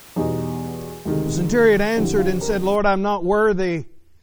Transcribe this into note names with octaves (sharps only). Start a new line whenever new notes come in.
E2 B2 G3 D#4
D2 C3 D#3 G#3
F2 D3 G3 E4
F4
A#4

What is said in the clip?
The centurion answered and said, Lord, I'm not worthy